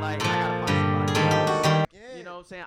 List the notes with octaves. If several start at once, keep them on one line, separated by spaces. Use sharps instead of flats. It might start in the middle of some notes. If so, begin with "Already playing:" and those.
Already playing: G#2
A#2 F3 A4
G2 D3 G3
G#4
G#2 D#3 G3 A4
G4
F#4
D#3 G3 G4